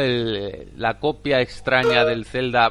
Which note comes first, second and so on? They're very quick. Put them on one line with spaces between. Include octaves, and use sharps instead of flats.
A#4 A4 D#5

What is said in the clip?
El, la copia extraña del Zelda.